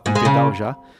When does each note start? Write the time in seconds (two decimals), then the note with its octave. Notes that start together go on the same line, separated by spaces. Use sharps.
0.06 G#2
0.15 G#3
0.25 C#3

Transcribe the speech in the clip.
com pedal já.